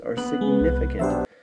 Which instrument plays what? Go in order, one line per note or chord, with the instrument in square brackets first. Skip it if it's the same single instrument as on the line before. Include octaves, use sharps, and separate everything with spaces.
[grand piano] B3 F#7
[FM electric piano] G#3 [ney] B4
[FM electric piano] C2
[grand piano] B1 F#3 B3 [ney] D4 [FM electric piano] G4 C5 E5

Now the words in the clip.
are significant.